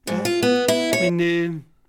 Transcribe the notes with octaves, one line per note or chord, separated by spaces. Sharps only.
G#2
F4
B3
E4
C#5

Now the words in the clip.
Ja. Men øh,